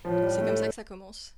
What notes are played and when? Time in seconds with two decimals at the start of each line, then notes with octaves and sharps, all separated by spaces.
0.04 A2 F3
0.23 G3
0.41 A3